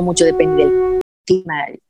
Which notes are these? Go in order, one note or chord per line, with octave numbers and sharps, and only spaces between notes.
F#4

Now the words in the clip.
mucho depende del clima.